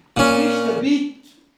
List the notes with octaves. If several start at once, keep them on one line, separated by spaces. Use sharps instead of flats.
A#2 C#4